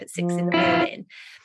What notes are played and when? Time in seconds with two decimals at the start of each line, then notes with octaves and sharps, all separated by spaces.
0.16 F3
0.54 E4 F4